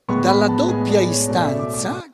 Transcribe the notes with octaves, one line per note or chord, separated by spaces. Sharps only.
A2 G#3 B3 C#6
B5
A5
A2 G#3 B3 G#5
D5
C#5
B2 A3 D5
D5
E5
D6
D6